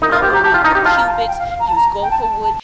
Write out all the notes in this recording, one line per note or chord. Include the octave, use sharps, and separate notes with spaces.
D#4 A#4
F4 A#4
G4 C5
G4 A#5
G4 A5
F4
D#4 A#5
G4
F4 A5
A#5
A5
F5
G5
F5
F5
A#5
A5
A#5
G5
A5
A5
A5